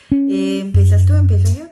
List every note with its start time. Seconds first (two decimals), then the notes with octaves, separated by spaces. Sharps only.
0.12 C#4
0.74 F#2